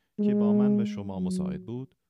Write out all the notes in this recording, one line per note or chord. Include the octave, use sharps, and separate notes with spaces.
G#3
F#3